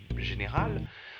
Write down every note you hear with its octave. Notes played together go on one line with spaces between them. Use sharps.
A#1
B1 A2 D#3